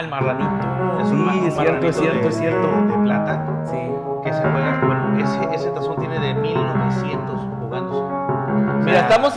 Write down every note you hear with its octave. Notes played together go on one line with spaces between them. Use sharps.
C3
C2
C2
F#3
G#2
F#4
D#3
E2
C4
F#3
A2
E4
F#3
G#2
G#2
D#3
D#2
D#2
E3
C#3
C#3
D#3
D#2
C4
C3
C#2
C#4
E3
C#3
C#3
C3
C2
A3
C3
C2
F#3
C3
C2
C2
F#3
C#3
C#4
C3
C#2
C#2
C#3